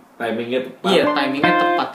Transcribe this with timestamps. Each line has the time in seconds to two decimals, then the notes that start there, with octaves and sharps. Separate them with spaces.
1.03 D4 D5 C6
1.44 D#4 F4 C5